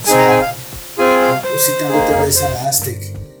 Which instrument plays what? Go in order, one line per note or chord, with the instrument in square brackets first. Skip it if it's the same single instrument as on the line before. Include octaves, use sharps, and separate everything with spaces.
[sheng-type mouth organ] C4 D#4 G#4 G#5
A#5
G#5
F5
C4 F4 G#4 G#5
F5
C5
A#3 D#4 G#4
C5